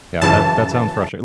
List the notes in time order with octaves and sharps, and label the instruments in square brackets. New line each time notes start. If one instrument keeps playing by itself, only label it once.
[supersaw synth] F#2 C#3 E3 A5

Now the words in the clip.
Yeah, that that sounds frustrating.